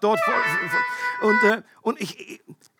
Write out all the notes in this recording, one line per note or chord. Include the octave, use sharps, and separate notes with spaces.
E5
D5
B4
A4
B4
B4
B4